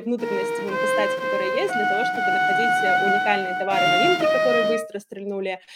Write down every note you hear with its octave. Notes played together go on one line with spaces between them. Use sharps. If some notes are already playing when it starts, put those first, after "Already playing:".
A#4
C5
C5
F#5
F#5
F5
D#5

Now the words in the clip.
внутренности в Mpastat, которые есть, для того, чтобы находить уникальные товары, новинки, которые быстро стрельнули,